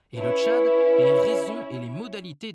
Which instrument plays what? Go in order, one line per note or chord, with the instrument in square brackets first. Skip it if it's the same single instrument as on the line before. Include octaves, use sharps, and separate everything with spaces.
[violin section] C#4 E4 C#5 [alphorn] B4